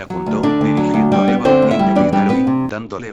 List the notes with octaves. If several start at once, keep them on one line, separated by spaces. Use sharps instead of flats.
F#3
D2
D3 D4 D5
D2
F#3
D2
G3
B3
D3 C4 C5
D2
E4 E5
G3
E2 D4 D5
G3 D4 D5
B3 C4 B4
C3